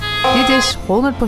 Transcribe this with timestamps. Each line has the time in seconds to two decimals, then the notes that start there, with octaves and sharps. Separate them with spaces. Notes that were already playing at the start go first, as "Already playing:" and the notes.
Already playing: G#4
0.24 C4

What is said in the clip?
Dit is 100%